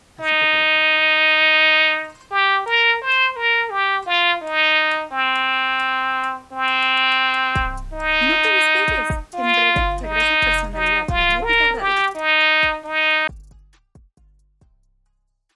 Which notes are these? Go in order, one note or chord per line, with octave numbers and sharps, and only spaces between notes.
D#4
G4
A#4
C5
A#4
G4
F4
D#4
C4
C4
D#4
F4
D#4
D#4
F4
A#4
G4
D#4
D#4